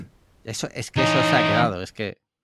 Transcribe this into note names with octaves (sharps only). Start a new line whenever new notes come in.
E3 C#4 D#4